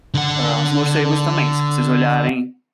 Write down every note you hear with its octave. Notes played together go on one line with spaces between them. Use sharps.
D3 F#5